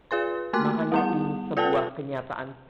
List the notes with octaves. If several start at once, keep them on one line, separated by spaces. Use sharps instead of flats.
F4 G#4 B4 C6
A3 A#3 A#4 C6 D6 F#6
G3 B3 F#5
F4 A4 B4 G5 A5